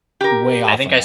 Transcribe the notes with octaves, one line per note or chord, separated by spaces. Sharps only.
G4 A#4